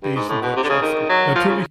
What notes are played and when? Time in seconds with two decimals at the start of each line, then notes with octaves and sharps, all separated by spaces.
0.03 G2
0.16 G#2
0.29 A2
0.42 B2
0.56 C3
0.63 D3
0.69 C#3
0.82 D#3
1.09 F#3
1.36 F3
1.49 C#3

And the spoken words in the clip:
Besenwirtschaften. Natürlich